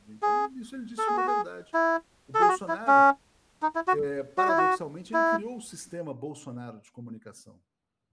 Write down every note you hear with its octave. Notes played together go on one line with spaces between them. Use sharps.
G#4
A4
G#4
F#4
G#4
E4
A4
G#4
F#4
E4
C#4
D#4
E4
F#4
F#4
E4
F#4
E4